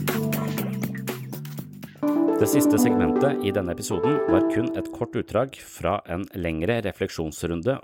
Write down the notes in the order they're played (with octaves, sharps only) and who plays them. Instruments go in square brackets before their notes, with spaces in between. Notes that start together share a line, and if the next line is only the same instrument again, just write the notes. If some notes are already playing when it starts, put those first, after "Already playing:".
[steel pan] A3
D4
E4
A4
G4
D4
D4
B3
A4
A4
G4
A4
A4
G4
E4